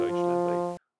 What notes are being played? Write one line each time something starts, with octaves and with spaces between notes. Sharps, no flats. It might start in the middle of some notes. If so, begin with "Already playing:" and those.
Already playing: F4
F3